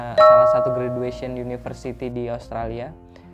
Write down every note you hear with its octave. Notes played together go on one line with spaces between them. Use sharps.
D#5 G#5 C#6 E6